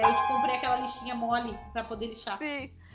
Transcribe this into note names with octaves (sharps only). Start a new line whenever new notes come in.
G5 G#5 C6